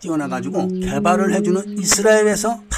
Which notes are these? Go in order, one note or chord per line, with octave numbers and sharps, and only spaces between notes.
F#3
F#3
G#3
G#3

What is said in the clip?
뛰어나가지고 개발을 해주는 이스라엘에서